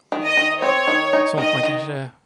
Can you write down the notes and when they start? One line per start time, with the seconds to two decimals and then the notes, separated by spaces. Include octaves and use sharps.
0.12 D#3
0.25 D#5
0.37 D#3
0.62 C4 C#5
0.88 D#3
1.13 D#4
1.38 D#3 D#5
1.63 D#3